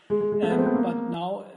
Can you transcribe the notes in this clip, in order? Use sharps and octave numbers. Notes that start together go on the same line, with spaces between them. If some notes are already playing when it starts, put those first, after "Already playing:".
G#3
G#3
G#3
A3
B3
C4
B3
A#3